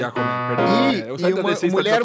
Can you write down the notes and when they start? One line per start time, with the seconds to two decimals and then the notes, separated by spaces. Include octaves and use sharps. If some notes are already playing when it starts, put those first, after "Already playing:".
0.16 B2
0.58 G#3 C#4 F4 A#4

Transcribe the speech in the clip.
E Aquaman, perdão. E, É, o e uma, DC Mulher.